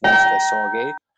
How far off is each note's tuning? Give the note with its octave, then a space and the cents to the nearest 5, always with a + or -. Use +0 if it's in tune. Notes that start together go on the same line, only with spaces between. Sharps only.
G5 -30 A#5 +15